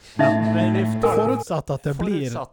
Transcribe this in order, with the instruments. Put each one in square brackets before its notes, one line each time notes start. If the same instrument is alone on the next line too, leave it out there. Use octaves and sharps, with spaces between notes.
[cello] A2 [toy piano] D#4 E5
[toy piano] A#4 G#5